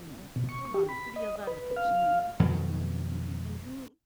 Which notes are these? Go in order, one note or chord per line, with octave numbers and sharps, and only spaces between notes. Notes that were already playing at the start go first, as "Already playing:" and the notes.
B2
C#6
G4
B5
D#5
B4
F5
F2 B2 D#3 F#3